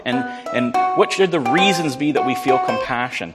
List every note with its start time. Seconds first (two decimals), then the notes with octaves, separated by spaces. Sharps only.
0.12 B3
0.46 E5
0.74 F#4
1.45 G4
1.58 C4
2.17 F#4
2.48 F#4
2.68 C5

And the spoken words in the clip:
And, and what should the reasons be that we feel compassion?